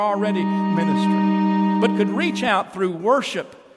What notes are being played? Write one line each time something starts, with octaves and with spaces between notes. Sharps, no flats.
G3 D#4